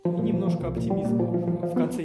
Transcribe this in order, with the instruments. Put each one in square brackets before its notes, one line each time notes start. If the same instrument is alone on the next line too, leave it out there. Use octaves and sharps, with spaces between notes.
[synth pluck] F3
A#2
F3
F3
C2
A#2
G3
A#2
F3
F3
F3
F3
B3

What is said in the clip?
И немножко оптимизма. В конце